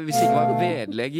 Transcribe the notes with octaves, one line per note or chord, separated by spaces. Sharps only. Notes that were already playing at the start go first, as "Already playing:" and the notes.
B2 A3 F5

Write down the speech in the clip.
Hvis det ikke var vedlegg